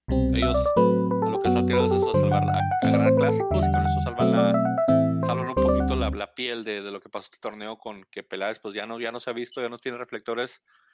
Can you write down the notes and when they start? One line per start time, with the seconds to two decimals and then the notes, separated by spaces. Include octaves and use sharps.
0.08 C2 B2 G3 C4
0.42 E5
0.54 D5
0.66 D5
0.76 A2 F#3 A3 C4 B4
1.11 B4
1.22 A4
1.35 G4
1.45 F#2 F#3 B3 F#4
1.73 B4
1.80 A4
1.91 G4
2.02 A4
2.14 G2 D3 F#3 C5
2.31 F#5
2.48 F#5
2.60 G5
2.71 F#5
2.82 A2 E3 A3 C4 F#5
2.94 D5
3.06 C5
3.17 B4
3.28 A4
3.40 G4
3.51 E2 D3 G3 E5
3.63 F#5
3.74 F#5
3.85 F#5
4.19 B2 F#3 A3 C4 E5
4.37 D5
4.54 E5
4.65 F#5
4.78 E5
4.88 A2 E3 A3 C4 E5
5.23 C5
5.57 D2 D3 G3 C4 C5
5.68 D5
5.80 F#5